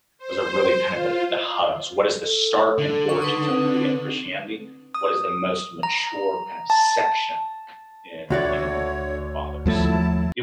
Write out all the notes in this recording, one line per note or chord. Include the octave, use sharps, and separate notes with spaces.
C5
F4
A4
D3
C#6
D#4 B4 D#6
C4
D#6
A#5
A5
D2 D3 F#4 C#5 D5
D#2 F3 F#3 A3 E4 A5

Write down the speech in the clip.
those are really kind of the, the hubs. What is the start and origins of Christianity? What is the most mature kind of section in, in the fathers? It